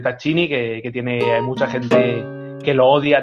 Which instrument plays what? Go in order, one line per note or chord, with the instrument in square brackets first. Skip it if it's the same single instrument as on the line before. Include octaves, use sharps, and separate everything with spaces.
[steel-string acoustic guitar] G#4 A#5
A#3
[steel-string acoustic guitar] C#3 G4 C#5 [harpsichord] A#3 C#4 D#4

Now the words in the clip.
Tacchini, que, tiene hay mucha gente que lo odia